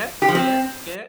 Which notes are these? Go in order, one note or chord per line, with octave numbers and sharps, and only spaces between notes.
G4
F3
C4